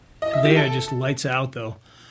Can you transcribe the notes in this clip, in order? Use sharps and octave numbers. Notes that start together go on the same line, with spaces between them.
D#5
E5
G4
A4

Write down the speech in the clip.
they are just lights out though.